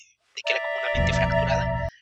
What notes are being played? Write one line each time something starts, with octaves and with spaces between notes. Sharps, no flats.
D5 E5 A#5
D1 B1 F2